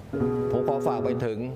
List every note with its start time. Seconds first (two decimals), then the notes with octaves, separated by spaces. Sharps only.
0.13 C#3 A#4
0.20 B2 G#4
0.98 A#2
1.03 B2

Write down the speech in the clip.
ผมขอฝากไปถึง